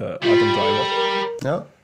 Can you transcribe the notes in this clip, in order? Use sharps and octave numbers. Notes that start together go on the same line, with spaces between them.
G3 F4
A4
A#4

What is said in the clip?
Adam Driver. Ja.